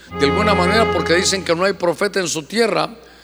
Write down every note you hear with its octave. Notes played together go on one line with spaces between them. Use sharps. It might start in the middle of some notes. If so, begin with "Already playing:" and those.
F2 G#4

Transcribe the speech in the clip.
de alguna manera, porque dicen que no hay profeta en su tierra,